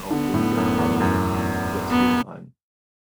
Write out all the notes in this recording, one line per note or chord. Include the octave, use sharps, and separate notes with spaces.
D3 B3
A2
F#2
E2
F#2
B3